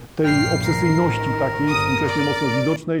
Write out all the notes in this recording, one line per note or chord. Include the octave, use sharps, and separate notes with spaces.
A#1 G2 G5 F6 C7
A#4
A1 D#3
G1 D#6
D5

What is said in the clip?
tej obsesyjności takiej współcześnie mocno widocznej.